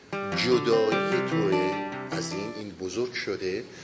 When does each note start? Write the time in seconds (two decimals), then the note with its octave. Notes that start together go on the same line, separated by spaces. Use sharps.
0.13 G3
0.32 F2
0.52 D3
0.73 C4
0.92 G3
1.12 C3
1.31 E3
1.52 D4
1.72 G3
1.92 C3
2.12 E3
2.31 D4